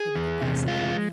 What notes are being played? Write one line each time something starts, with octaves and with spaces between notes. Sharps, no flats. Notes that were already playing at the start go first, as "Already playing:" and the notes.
Already playing: G#4
E2
C3
G#3 F4